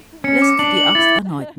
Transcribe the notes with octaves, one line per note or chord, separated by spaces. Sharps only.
C#4 C#7
D6
D4 F#7
F#7
E4 A6